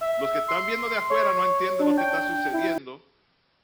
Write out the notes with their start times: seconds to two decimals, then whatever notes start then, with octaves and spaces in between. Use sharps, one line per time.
0.01 E5
0.48 C6
1.10 C#5
1.79 D4
1.98 G5
2.53 E4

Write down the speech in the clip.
los que están viendo de afuera no entienden lo que está sucediendo,